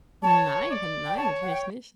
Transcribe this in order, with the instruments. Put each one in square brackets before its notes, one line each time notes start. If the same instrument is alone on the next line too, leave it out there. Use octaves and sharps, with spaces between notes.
[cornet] C#5 [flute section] A5
[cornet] D5
[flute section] G5
[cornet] C#5 [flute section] A5
[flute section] F#5
G5